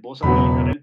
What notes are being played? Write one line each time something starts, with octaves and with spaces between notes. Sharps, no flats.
E1 E2 C#3 F#3 B3 B5